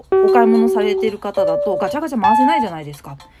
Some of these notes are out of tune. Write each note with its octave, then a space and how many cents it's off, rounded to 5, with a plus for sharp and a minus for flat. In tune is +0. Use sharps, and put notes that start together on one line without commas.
G4 -45
D5 -15
A5 -35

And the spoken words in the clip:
お買い物されてる方だとガチャガチャ回せないじゃないですか。